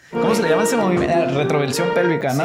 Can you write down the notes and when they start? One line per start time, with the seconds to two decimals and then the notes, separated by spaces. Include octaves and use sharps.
0.13 D3 F3 A#3 D4 A#4
0.45 D3 F3 D4 A#4
0.78 D3 G3 A#3 F4
1.10 F3 C4 F4
1.43 F3 C4 G4
1.75 D3 A#3 D4 A#4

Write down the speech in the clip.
¿Cómo se le llama ese movimiento? Ah, retroversión pélvica, ¿no?